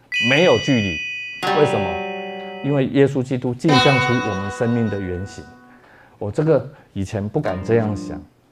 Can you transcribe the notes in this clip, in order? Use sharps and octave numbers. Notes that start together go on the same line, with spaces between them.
B6 D#7 F#7
F#3 G3
B3 F#4
G2 F3 A#4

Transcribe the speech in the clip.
没有距离，为什么？因为耶稣基督镜像出我们生命的原型，我这个以前不敢这样想，